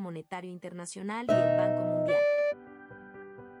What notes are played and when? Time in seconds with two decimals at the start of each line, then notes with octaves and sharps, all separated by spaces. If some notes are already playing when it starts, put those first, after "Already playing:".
1.29 B2 D#4 E5
2.08 D5